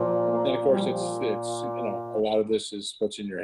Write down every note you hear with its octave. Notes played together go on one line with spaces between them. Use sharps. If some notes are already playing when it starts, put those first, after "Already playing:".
Already playing: A#2 F3
A#3
A#2 F3 G3